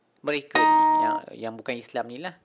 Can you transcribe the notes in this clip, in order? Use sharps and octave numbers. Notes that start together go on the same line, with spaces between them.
D#4 A#5